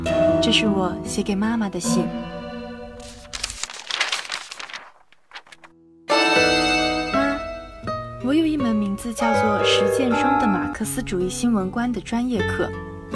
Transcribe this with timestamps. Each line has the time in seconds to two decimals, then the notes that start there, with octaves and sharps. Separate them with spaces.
0.06 D#3 F#3 E5
1.84 E3 F3 A#3 B3 D5
6.10 D#4 E4 A4 D5 F#5 C7 E7
9.18 C#5 D5 G#5 D#6 F6 C#7
9.59 G4 A#4 B4 D5 D#5
10.11 B3 D4 G#5 A5 E6 F6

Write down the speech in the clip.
这是我写给妈妈的信。妈，我有一门名字叫做《实践中的马克思主义新闻观》的专业课，